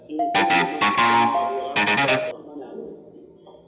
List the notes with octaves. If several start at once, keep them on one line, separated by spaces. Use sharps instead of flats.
F5
G2 G5
F2
G#2 C#6
A#2 C6
A#5
G#5
F5
G#2
G#2
C#3
C3 D#5